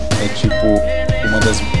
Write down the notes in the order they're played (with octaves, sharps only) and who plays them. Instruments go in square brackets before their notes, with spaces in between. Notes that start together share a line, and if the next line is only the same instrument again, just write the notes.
[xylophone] D#5
[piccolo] F#6